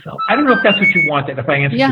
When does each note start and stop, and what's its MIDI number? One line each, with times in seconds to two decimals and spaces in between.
0.19 0.30 88
0.30 0.43 88
0.46 0.63 91
0.68 0.77 101
0.81 0.91 97
0.95 1.07 97